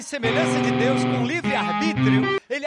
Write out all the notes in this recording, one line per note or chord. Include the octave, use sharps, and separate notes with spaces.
B2 G4
G#3
C3
G4